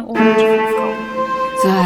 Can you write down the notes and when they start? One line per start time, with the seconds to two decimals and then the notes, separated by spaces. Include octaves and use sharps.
0.15 A3
0.77 C5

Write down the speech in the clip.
und für Frauen. So,